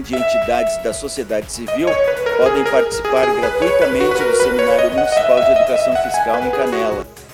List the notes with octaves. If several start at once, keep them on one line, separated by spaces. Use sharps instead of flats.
E5
D#5
C#5
B4
A#4
G#4
A#4
G#4
G#4
B4
C#5
B4
F#4
B4
A#4
B4
C#5
D#5
F#5
D#5
E5
E5
D#5
E5
F#5
G#5
B4
G#4
F#4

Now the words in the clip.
de entidades da sociedade civil, podem participar gratuitamente do Seminário Municipal de Educação Fiscal em Canela.